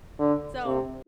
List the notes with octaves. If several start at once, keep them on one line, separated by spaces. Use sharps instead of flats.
D3
C3